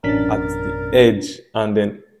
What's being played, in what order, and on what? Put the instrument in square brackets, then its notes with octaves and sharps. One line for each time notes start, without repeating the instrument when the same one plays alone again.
[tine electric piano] A1 B6 [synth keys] F#2 B2 A6 [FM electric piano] C#4 D4 [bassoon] A#4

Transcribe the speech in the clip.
at the edge, and then